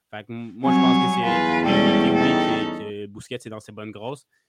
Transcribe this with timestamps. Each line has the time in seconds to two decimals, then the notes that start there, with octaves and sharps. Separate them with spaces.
0.64 F#3 G3 C4 C#5 G#5
1.24 E2 F4 B4
1.64 G3 G#3 C#4 A4 G5
2.15 C#4 D#4 A4